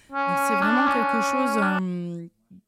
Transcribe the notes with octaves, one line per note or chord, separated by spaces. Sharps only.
C#4
D4
C#4
D4